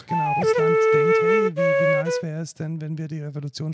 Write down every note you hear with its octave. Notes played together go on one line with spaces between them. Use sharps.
A5
G#5
A4
B4
A4
C#5
B4